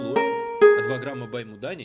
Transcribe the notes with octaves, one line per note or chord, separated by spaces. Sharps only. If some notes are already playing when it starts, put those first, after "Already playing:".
Already playing: C#4
A#4
G#4